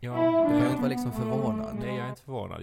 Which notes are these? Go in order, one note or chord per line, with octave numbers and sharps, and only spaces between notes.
E4
D4
B3
A3
A3
G#3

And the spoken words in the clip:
ja, Du kan ju inte vara liksom förvånad. Nej, jag är inte förvånad.